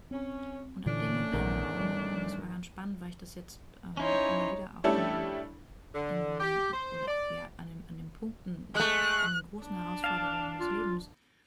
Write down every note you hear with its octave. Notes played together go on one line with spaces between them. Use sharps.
C4 C#4
A#2 D3 E3 A3 C#4 D4
A#1 E2 G#2 D#3
G3
C#4 D#4 E4 C5 C#5
G3 A3 C#4 D4 E4 A4
D3
G4
C5
D5
G#3 A3 F#6
D4
F5 A5
F4